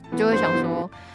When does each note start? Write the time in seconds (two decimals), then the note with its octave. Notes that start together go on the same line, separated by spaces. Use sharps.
0.12 E3 B3
0.32 G2 C5
0.53 E3 B3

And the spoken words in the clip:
就会想说，